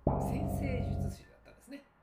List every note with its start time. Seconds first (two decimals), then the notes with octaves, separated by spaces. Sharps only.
0.06 F#1 C2 C#3